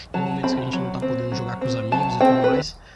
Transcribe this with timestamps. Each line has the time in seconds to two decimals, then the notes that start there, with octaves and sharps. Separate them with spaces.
0.14 F#3 A5
0.43 C4 B5
0.73 F#3
1.02 C4
1.32 F#3
1.61 C4
1.92 F#3 A5
2.20 C4 G5
2.44 B4